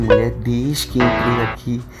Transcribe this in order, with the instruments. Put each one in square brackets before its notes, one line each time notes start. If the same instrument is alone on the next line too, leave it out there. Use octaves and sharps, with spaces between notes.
[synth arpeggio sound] B4 C#5
[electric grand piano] E2 A2 E5